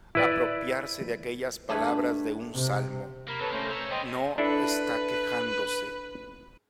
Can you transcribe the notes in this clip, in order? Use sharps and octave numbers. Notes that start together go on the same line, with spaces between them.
E4 B4 D5
G3 A3 D4 G#4 B4
C3
A#3 A#4 B5
D#3 C4 A4 B4 C#5
C3 A3 A#3 C#4 C5
C5 C#5 A#5 E6
G3 B3 C5 D#5 G5
D4 E4 A4 B4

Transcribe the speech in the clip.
apropiarse de aquellas palabras de un salmo. No está quejándose,